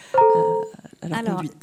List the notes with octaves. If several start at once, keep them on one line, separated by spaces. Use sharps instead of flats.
A4 C5 A#5